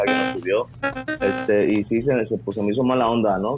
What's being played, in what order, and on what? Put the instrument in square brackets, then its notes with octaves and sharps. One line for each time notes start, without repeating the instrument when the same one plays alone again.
[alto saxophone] C4
C#4
C4
D#4
C4